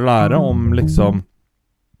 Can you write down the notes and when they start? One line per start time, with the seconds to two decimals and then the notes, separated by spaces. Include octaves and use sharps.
0.20 D#3 C#6
0.36 F#3
0.50 F2
0.66 F2
0.82 D#3
0.98 F#3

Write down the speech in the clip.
å lære om liksom